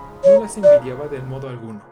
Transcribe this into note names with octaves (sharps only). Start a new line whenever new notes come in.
C#5
D5